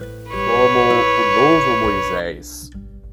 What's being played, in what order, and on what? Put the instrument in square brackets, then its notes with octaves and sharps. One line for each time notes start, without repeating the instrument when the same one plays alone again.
[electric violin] B4 C#5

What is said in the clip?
como o novo Moisés,